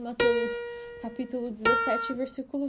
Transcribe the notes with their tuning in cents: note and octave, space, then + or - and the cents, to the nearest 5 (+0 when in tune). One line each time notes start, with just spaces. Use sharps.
A#4 +35
A#4 -25